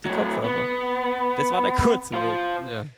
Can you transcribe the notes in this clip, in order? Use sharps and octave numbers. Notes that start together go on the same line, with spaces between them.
A2 F#3
B3
F4 C5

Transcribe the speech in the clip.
die Kopfhörer. Das war der kurze Weg. ja.